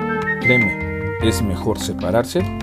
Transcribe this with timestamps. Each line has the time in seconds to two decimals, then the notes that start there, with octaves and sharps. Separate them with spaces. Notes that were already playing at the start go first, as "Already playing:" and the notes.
Already playing: A4
0.09 G6
0.27 A#6
0.44 C7
0.62 A#4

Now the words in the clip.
créeme, es mejor separarse